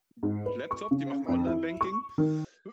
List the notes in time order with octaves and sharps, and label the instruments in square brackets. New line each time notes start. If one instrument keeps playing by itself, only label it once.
[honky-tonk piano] G#2
B4
C#6
C#3
F2
E4
C#6
D#3